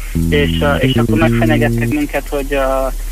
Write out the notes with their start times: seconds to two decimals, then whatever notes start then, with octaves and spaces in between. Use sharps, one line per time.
0.15 E2
0.83 C3
0.96 A#2
1.09 A2
1.21 A#2